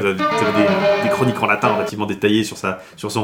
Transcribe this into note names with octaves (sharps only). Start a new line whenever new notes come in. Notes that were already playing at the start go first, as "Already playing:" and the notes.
D4
A3
G#3
G3
F#3
G3
G#3